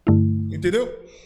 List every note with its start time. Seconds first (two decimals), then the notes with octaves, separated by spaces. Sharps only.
0.07 G2 D3 A3 E4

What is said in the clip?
Entendeu?